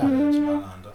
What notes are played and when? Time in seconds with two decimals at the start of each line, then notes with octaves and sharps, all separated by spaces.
0.02 C#4
0.11 C4
0.20 D4